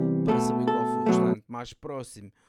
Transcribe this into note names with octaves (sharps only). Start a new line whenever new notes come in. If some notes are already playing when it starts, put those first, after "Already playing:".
Already playing: E2 C3 E3 G3
B2 A3 A4
A4
B2 F#3 A3